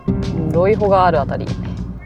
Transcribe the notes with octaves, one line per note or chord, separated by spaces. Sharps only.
A#1 F#2 C3 G3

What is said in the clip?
ロイホがあるあたり